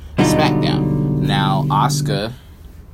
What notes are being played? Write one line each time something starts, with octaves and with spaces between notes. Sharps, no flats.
B2 D3 F#3 G3 D#4 F4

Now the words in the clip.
SmackDown. Now Asuka